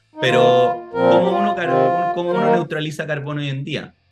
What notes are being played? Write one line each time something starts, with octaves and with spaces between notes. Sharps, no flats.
D#4
D#3 A#3 F4
A#2 F3 C4 A#4
G4
F4
C3 D#3 C4 F4
C5
D#3 A#3 A#4
A#4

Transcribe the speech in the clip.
pero ¿cómo uno, cómo uno neutraliza carbono hoy en día?